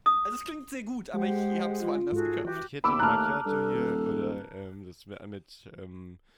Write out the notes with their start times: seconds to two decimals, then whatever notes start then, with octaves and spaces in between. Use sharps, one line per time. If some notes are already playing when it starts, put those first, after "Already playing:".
0.06 D#6
1.14 G#3 G4 C5 F#5
1.80 F4
2.12 G#2 F#4 G#4 A4
2.45 E3 F#4 G4 D6
2.84 D#2 B3 B5 D6 E6
2.99 A3 A5 A#5 F6 F#6
3.45 G2 A4
3.75 D#1